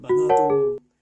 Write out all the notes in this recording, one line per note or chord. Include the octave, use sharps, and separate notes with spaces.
F#4
A#4 C#5 F#5 A5
G#4